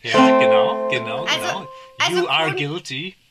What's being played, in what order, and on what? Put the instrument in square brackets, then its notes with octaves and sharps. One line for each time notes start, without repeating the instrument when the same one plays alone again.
[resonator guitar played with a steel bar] A3 C4 [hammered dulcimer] C5